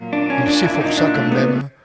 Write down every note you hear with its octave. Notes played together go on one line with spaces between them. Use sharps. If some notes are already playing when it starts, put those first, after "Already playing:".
Already playing: A#2 F#3 A#3
D4
C#4
D4
E4
D4
D#4
D4
A3
B3